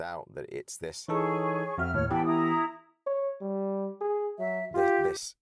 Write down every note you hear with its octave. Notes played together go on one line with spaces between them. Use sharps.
E3 D#4 G#4 A4 C#5 C#6
F2 F#4 E5 F6
D#2 A2 C#5 F6
E3 B3 G4 G5 A5 B5
E4 A#5 D#6
C#5
G3
G#4
F#3 E5
F4 G4